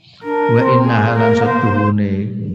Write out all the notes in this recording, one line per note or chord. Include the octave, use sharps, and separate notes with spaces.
D4 A#4
C4
A#3 G#4
A#4
C5